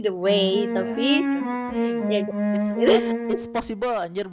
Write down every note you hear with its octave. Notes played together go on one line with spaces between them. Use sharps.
F#3
A#3
C#4
B3
A#3
G#3
G#3
A#3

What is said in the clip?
the way, Ya, tapi that's the thing. Ya, it's it's possible anjir.